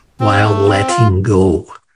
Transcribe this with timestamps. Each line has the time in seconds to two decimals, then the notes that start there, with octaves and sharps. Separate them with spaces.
0.20 C4
0.44 A3
0.67 C4
0.88 F4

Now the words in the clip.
While Letting Go.